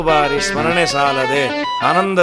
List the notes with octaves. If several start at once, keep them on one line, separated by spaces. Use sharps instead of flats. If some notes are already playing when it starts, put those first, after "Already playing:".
F#4
A#4
G3
A#2
F#4
C#5
B3
A4
B3
D4
B5
F4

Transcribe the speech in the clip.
ಬಾರಿ ಸ್ಮರಣೆ ಸಾಲದೆ ಆನಂದ